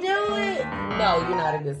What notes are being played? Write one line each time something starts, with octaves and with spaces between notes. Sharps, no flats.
D#5
A3
B6
D#2
G2
B1
C6
B2
A#5
G#5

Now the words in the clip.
do it? No, you're not a good